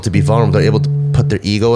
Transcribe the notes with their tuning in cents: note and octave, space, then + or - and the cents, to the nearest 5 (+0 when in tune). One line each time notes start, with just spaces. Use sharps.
D3 -40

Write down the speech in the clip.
to be vulnerable, they're able to put their ego